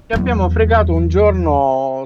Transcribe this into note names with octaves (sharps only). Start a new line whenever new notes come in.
E2 F#3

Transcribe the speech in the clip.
ti abbiamo, fregato un giorno